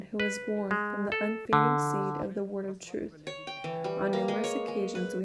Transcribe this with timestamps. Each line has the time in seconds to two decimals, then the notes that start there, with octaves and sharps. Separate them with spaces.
0.20 B4
0.71 G#3
1.12 A4
1.53 D3
3.27 C#5
3.47 G5
3.64 E3
3.84 G3
4.13 A#3
4.28 G#3
4.44 C#5
4.68 G#3
4.95 B4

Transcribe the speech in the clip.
who is born from the unfading seed of the word of truth. On numerous occasions, we